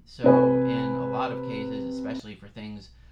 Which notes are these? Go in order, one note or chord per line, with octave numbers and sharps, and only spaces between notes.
C3 B4 G#5